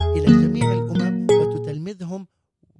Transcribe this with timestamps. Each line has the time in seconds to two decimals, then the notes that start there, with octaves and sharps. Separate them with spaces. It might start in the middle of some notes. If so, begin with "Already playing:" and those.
Already playing: E2 G#4
0.27 D#3 F#3 A#3
0.61 A#2 A#4
0.95 F#3 A#3
1.29 A#2 G#4